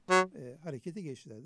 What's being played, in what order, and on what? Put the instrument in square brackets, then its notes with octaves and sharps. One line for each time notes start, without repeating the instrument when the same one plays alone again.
[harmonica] F#3